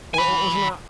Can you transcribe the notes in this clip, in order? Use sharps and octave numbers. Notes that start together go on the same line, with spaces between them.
G#5 B5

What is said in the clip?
og, og, og svona